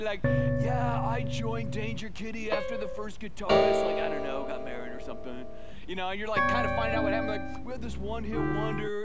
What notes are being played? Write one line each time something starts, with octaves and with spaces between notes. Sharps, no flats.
C2 A#2 C#3 B3 C#5 A6
C5 C#5
A2 D4 D#4 G4 A#4 C#5
G1 C2 B3 C#5 D5 G5
C4 D#4
C2 A3
D3 D#4 F4 G4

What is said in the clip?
like, yeah, I joined Danger Kitty after the first guitarist, like, I don't know, got married or something. You know, and you're like kind of finding out what happened. Like, we had this one hit wonder.